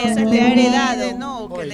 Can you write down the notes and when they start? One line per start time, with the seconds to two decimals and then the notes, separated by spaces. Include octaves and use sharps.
0.04 A3
0.18 A3
0.31 A#3
0.44 B3
0.56 B3